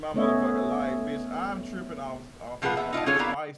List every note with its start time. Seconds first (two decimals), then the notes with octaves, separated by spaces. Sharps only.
0.14 A3 B3 C#4 C#5 D#5 E5
2.62 A#2 F3 F4 G#4 B4 F#5
2.77 B3 E5
2.93 D#4 F4 D5 A5
3.06 D3 C#4 F4 G#4 C#5 F5
3.19 B3 E4 A#4 D5 F5 A#5